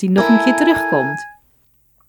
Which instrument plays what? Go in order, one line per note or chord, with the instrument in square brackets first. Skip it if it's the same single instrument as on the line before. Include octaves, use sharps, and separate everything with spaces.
[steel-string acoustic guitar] E4 A4 A#4 [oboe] G#5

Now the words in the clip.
hij nog een keer terugkomt.